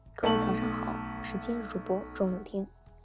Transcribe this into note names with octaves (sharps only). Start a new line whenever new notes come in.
B1 A3 A5 F#7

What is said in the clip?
各位早上好，我是今日主播钟柳听。